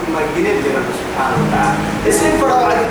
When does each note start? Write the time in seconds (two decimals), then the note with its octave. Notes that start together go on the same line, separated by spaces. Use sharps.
0.66 F#4
1.36 D#3 G#3
2.07 E4 G4 G#4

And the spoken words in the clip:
ما يجنن رب سبحانه وتعالى. اسي فرع عن